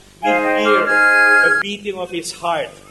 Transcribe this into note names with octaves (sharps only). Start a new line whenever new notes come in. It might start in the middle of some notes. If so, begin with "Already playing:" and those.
D#4 G#4 C5 F5 G#5
D#5 G5
D6 F6
D#4 G#4 C5 F6 G#6